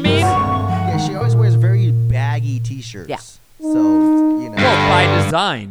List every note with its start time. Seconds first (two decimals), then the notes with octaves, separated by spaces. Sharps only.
0.05 G2 C3 G3 A#4
0.22 B1 F#5 C#6
0.35 D#1 G2 G#3 A3 C4
0.69 F3 F#5
0.92 D#3 G#3
1.21 A#2
3.62 D#4
4.59 G2 D3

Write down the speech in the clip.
mean? Yeah, she always wears very baggy T-shirts. Yeah. So you know. well, it's not by like- design,